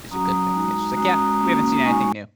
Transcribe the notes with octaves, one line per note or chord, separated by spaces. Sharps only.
F#3 C#4 F#4 A#5 D#6
G#3 D#4 F#4
G#3 C#4 F#4 A#5 D#6
A#3 C#4 F#4
G#3 D#4 F#4 G#5 C#6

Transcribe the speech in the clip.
is a good thing. It's just like, yeah, we haven't seen anything new.